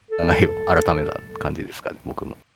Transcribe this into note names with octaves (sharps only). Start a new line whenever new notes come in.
A4